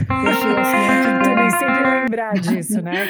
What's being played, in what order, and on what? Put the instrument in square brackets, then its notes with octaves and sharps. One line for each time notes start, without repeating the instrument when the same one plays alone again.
[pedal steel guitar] C4
A#4
C4
C4
F4
C4
F4
F4
F4
F4
C4
C4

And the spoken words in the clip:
Eu achei assim, ah, que bom. Também sempre lembrar disso, né?